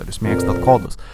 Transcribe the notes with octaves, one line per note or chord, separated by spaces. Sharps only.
F2 A#2 A#4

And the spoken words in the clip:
ar jūs mėgstat kodus.